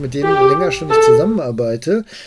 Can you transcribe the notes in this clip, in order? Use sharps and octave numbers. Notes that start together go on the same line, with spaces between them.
G4
A4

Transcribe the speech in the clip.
mit denen länger schon nicht zusammenarbeite,